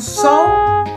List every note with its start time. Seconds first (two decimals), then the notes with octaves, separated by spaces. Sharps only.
0.18 G#4